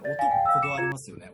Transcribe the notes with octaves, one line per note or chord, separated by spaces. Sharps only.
D5 A6
F5 G#5
F5 G5
F5 E6
D6 C#7 E7
F4 A#5 G#6